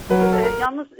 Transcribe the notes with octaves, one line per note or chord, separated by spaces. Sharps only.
F#3 B4
A#4
A4
A#4